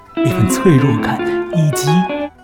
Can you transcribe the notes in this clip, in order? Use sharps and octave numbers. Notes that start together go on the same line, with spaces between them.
E4
F#3
C4
D3
A2
F4
D#5
F#4
G#5
D4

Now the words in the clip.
那份脆弱感，以及